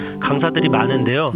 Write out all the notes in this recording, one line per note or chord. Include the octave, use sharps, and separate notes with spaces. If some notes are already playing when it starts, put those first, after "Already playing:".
Already playing: G2 D3
D3 C4 G4
C3 E3 G3
D3 C4